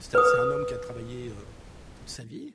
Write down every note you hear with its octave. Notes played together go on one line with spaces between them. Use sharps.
B4 D#6